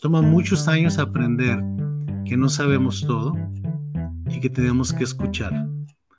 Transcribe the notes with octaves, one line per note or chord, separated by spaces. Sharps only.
G2 A3
D3
G2 G3
D3 E3
G2 G3
D3
G2
D3
E3
G2 G3
D3
G2 E3
D3 E3
E2 E3
C3 E3
E2 D3
C3 E3
E2 G3
D3 A3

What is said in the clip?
toma muchos años aprender que no sabemos todo, y que tenemos que escuchar.